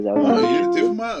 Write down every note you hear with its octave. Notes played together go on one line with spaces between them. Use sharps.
D4
C#4
A#3
A4
F4